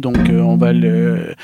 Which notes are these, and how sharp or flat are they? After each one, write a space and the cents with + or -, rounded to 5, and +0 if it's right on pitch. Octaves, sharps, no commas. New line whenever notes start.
F3 -25 A#3 +0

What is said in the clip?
Donc, euh, on va le-